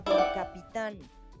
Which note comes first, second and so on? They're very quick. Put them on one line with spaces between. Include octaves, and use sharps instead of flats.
E4 D5 G5 F#5